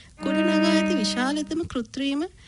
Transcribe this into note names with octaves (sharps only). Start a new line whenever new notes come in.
G3 D#4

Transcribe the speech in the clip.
ගොඩනගා ඇති විශාලතම කෘත්‍රීම